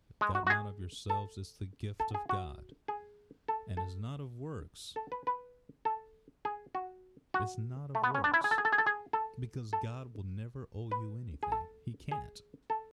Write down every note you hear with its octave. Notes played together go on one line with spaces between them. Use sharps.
G#3
F#4
F#4
G#4
A4
A4
G#4
F#4
G#4
A4
A4
A4
B4
B4
A4
G#4
F#4
F#4
A3
B3
C#4
D4
E4
G#4
A4
G#4
A4
G#4
A4
G#4
A4
A4
B4
G#4
A4
G#4
A4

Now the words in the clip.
That not of yourselves is the gift of God, and is not of works. It's not of works. Because God will never owe you anything. He can't.